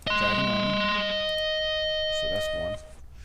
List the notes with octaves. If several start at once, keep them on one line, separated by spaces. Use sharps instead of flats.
D#5 C6